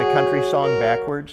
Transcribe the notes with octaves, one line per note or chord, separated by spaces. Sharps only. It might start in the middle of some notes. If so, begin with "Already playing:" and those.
Already playing: F#3 F#4 G#4
A#4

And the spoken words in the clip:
a country song backwards.